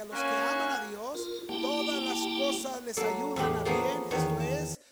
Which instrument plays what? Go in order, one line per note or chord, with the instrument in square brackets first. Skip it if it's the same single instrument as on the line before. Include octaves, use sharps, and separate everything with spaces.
[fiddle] A#3 G#5 [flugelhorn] C#4 [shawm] F#4
[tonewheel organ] F4 A#4
A#3 E4 G4 G5 A5
[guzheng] F#3 A#3 A4
E2 A2 G4 B5
F3 A#3 B3 G#4 C#5
E2 D#3 C#5
A5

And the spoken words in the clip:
a los que aman a Dios, todas las cosas les ayudan a bien, esto es,